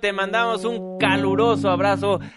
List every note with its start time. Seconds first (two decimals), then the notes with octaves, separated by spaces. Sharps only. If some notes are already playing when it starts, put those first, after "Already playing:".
0.11 F#3
1.00 G#2 D#3 C#4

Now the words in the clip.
Te mandamos un caluroso abrazo